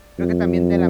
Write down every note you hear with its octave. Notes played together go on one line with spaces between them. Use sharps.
F2